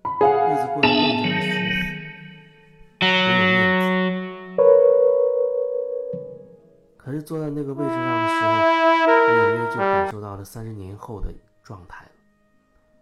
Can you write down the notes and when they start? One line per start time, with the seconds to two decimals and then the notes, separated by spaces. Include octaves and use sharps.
0.05 B5
0.21 G#4 F5 F#5
0.83 B3 D4 G#4 E5 A5 E7
1.24 D#3 F#3
3.02 F#3
4.58 A#4 B4 C#5
7.77 E4
9.08 A#4
9.78 G3